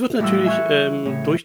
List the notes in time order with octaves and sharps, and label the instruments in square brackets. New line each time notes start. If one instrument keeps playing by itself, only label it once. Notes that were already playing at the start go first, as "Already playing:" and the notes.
[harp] A2 E3 F3 G3 F#5 E6
E5 G#5 C#6 F#6
A2 C#3 C#5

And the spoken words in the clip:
wird natürlich ähm, durch